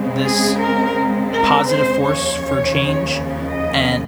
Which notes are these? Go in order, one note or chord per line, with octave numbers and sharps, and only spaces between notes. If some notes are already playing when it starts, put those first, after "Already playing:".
Already playing: C#3 G#3 C4
G#4
A#4
A#4
C5
D#2 C#3 F3 C#5
D#5